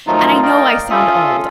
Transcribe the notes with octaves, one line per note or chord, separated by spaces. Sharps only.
D#3 F3 F#3 A3 D#4 F4
A#4 D5 D#5 F5 G5
C#4 F4 A4 E5 F5 D#6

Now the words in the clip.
And I know I sound old.